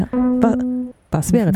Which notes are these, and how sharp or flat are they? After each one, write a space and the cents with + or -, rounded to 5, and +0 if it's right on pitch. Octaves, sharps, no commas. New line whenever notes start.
B3 +25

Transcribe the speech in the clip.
Was wäre dann?